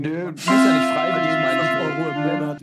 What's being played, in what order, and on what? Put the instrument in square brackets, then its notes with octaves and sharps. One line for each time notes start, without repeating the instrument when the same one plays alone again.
[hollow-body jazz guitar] C4 C6 [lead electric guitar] F4 F5 [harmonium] E5
[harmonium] D4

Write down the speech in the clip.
Nö, muss ja nicht freiwillig, meine 5 Euro im Monat.